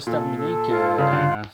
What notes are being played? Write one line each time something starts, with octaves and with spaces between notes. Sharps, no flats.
A#2 A4
A4
F4
C#3 F4
D3